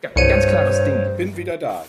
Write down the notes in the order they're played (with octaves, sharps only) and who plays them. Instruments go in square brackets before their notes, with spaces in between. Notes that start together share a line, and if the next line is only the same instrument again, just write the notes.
[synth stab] C2 C#7 D#7 [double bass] G2 [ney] C5 [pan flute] C#5